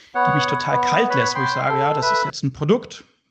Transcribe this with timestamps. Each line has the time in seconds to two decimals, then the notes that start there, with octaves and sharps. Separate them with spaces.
0.15 B3 C#5 F#5
0.72 B3
1.10 B4 C#5 B5
1.35 G5 C6
1.69 A4
2.02 B4 E5